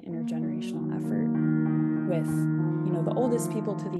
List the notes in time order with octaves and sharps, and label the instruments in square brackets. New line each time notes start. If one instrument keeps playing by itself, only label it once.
[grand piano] A#3
F#3
D#3
A#3
D#3
D#3
D#3
D#3
F3
A3
F3
F3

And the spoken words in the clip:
intergenerational effort with you know the oldest people to the